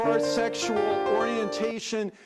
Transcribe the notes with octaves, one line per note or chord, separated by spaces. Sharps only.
D3 A#3 D4 A#4
C5
F4
G4
G4
C5
D5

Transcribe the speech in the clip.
our sexual orientation,